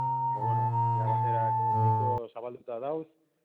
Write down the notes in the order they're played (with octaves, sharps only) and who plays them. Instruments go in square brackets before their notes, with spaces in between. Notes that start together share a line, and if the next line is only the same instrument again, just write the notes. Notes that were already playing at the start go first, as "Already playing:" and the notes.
Already playing: [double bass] C3 [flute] A#5
[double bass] A#2 [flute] A5
[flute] A#5
A5
[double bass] A2